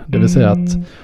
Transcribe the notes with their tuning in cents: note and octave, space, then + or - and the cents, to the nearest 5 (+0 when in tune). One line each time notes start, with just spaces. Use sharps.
F3 +20